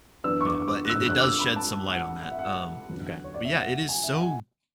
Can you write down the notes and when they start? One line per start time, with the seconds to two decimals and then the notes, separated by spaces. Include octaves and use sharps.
0.24 F#2 E3 B3 D4 E6
0.41 C#6
0.46 D6
0.68 D6
0.85 F#6
0.90 E6
1.06 F#6
1.19 D6
1.23 E6
1.39 B5
1.56 A5
1.89 F#5
2.22 F#5
2.31 E5
2.39 F#5
2.89 E2 D3 F#3 C#4
3.24 C#5
3.34 D5
3.45 E5
3.55 F#5
3.89 G#5
4.03 E5
4.13 F#5
4.21 G#5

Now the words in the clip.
yeah but it, it does wait. shed some light on that um okay. but yeah it is so